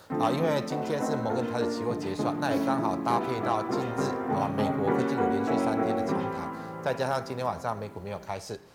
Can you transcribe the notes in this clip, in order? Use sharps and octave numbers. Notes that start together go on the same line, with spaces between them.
D3 F3 A3 C4
D3 F3 A3 C4
A3 C4 D#4 F#4 B4
A3 C4 D#4 F#4 B4
A#3 D4 F4 A#4
A#3 D4 F4 A#4
D3 F3 G#3
D3 F3 G#3
C#3 F3 A3 C#4 E4
C#3 F3 A3 C#4 E4
A#2 G3 B3 E4
A#2 G3 B3 E4
B2 G3 C4 F4 A#4
B2 G3 C4 F4 A#4
C3 D#3 G#3 C#4
C3 D#3 G#3 C#4
G3 A#3 C#4 F#4 B4
G3 A#3 C#4 F#4 B4
A2 F#3 A#3 C#4 E4
A2 F#3 A#3 C#4 E4
A2 E3 G3 C4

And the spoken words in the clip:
啊，因为今天是摩根台的期货结算，那也刚好搭配到近日啊，美国科技股连续三天的强弹，再加上今天晚上美股没有开市